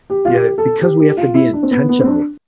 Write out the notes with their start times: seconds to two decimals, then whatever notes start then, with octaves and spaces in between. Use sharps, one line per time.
0.10 G4
0.25 F4
0.34 G4
0.58 A4
0.81 G4
0.99 G4
1.17 F4
1.34 E4
1.53 D4
1.63 C4
1.71 B3
1.89 B3
2.00 C4
2.07 D4